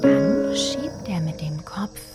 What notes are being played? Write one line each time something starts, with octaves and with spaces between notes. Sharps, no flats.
G#3 C#4
G#3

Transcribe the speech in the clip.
Dann schiebt er mit dem Kopf